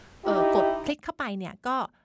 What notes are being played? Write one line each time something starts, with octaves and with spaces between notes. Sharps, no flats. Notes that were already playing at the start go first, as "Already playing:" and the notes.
D#4 E4 G4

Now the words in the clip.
เออกดคลิกเข้าไปเนี่ยก็